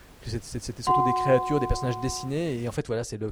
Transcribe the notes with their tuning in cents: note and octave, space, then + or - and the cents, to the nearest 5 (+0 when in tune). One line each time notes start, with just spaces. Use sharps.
F#4 -30 F#5 +0 C6 -20